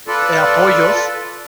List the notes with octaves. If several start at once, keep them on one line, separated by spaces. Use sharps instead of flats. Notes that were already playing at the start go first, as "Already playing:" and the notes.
F4 A4 B4 D5